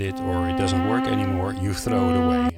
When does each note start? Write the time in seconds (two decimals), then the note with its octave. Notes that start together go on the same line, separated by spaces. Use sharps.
0.11 C4
1.87 B3